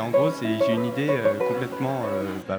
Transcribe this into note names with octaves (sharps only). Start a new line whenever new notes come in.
B4 C#5
C#4
E4
C#4 C#5
B4
C#4
B4 C#5
C#4 C#5
F#4 B4
C#4
B4
C#4
B4 C#5
D#4